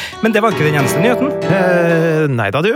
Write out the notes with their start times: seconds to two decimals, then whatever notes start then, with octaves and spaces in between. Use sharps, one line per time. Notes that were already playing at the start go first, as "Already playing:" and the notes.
0.12 F#4
0.51 G2 B2 F4 G#4 G#5 A#5
0.79 E3 G3 A#3 D4 A#4
1.42 E3 F#3 G3 D4 A4
1.89 F4 C#5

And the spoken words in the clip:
Men det var ikke den eneste nyheten. Eh, nei da, du.